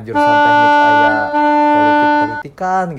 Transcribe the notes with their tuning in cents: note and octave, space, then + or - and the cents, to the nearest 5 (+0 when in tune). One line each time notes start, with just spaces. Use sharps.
D4 +0
D4 +15